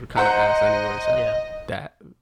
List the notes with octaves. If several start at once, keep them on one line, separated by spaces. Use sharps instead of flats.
C5 D#5 F#5 A#5